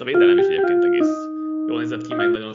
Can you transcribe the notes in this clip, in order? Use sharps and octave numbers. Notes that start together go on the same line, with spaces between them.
F4
G4
G4
F4
D#4
D#4
F4